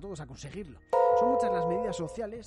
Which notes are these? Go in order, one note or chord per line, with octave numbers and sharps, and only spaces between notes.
A4 B4 C5 F5 A#5 B5